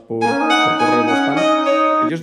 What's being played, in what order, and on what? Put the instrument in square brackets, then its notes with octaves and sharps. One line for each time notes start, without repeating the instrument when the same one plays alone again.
[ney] A#3 [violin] G#5
[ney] C#4
D#4
[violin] F#5
G#5
[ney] C#4 [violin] F#5
[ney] D#4 [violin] D#5
[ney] D#4 [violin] C#5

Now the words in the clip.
por, correo postal. Ellos